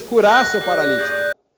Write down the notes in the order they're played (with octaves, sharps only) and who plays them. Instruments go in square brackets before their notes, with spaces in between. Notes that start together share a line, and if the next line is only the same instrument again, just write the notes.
[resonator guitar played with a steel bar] F#4 [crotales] F#6 A#6
[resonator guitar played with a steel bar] G3
[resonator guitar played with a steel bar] A2 G#4 D5 [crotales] G6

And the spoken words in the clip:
curasse o paralítico.